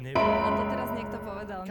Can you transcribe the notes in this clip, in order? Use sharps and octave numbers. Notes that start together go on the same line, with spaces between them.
F#1 C#2 E5 B5 C6 D7